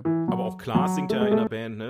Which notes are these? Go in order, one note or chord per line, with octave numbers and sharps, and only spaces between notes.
E3
F#3
F#3
A3
G#3
A3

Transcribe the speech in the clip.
Ja. Aber auch Klaas singt ja in der Band, ne?